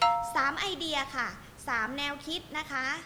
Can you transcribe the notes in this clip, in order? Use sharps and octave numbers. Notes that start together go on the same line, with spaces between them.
F5 A#5 E6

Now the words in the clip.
3 ไอเดียค่ะ 3 แนวคิดนะคะ